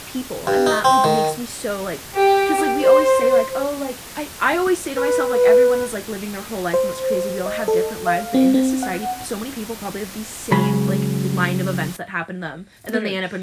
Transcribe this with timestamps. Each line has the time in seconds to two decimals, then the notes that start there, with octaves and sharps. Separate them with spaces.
0.47 G2
0.66 D#4
0.84 C4
1.04 D#3
2.17 G4
2.82 C5
4.96 B4
6.74 C5
7.46 D#5
7.68 A4
8.07 F5
8.34 C4
8.54 C4
8.83 F#5
10.51 C#3 F#3 G#3 B5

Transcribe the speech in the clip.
people, and that like makes me so like, because like we always say like, oh, like I- I always say to myself like everyone is like living their whole life and it's crazy. We all have different lives, but in this society, so many people probably have these same like line of events that happen to them, and then they end up in